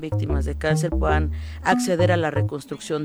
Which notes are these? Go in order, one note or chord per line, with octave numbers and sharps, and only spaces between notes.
G#2
D2
D#3
C2
D#2
B3
G#2
G#2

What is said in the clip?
víctimas de cáncer puedan acceder a la reconstrucción